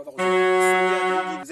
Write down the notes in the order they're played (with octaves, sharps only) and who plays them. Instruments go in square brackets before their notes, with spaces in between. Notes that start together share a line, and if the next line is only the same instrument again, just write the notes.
[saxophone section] F#3